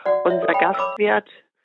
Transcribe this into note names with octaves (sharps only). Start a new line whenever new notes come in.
F#4 D5 F#5
C#5 E5
A4
G5 B5
E6
C#5 B5 D6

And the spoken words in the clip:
unser Gastwirt,